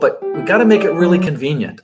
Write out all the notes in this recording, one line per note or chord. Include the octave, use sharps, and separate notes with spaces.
G4
E4
D#5
D5
F#3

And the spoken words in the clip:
but we got to make it really convenient